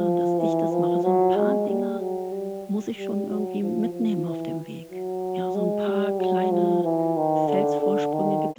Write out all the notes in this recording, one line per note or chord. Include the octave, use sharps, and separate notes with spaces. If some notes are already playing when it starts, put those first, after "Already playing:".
Already playing: F3
E3
F3
F#3
G#3
G3
F#3
G3
G3
F#3
F3
F3
E3
F#3
G#3
G3
F#3
F3
E3
D#3
D3
D3
D#3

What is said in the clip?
und dass ich das mache. So ein paar Dinge muss ich schon irgendwie mitnehmen auf dem Weg. Ja, so ein paar kleine Felsvorsprünge gibt